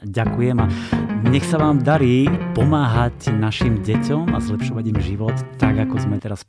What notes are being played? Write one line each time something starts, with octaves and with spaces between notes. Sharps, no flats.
G#1 G#3
F#2 C#3 A#3
G#1 A#3
G#3
F#2 C#3 F#3
F3
F#1 D#3
F#2 C#3
F#1 F3
F#3
F3
F#2 C#3
C#2
C#3
C#2 F#3
C#3 A#3
C#2 A#3
C3
C#2
C3
C2 C4
C3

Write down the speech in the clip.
Ďakujem a nech sa vám darí pomáhať našim deťom a zlepšovať im život tak, ako sme teraz